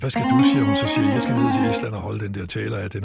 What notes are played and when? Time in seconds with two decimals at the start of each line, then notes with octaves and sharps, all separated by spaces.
0.16 A#3
0.24 C4
0.39 C#4
0.85 D#4
0.96 D#4
1.00 C#4
1.12 C4
1.16 A#3
1.37 C#4
1.51 C4
1.64 A#3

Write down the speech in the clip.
Hvad skal du, siger hun. Så siger jeg, jeg skal videre til Estland og holde den der taler af den